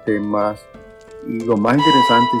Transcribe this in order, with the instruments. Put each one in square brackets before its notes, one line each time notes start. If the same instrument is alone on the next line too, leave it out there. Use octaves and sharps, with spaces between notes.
[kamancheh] B5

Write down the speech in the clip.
temas y lo más interesante